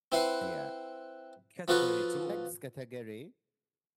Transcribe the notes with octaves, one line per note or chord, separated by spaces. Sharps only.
C4 E4 B4 F#5 C6
F3 B3 F4 F#4 A4 B4